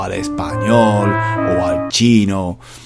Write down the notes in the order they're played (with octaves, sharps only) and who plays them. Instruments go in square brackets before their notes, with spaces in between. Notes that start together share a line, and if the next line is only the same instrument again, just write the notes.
[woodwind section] D4
[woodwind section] A2 [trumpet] C5
[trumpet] E4
[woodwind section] C#4 [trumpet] D#5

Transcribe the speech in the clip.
al español, o al chino.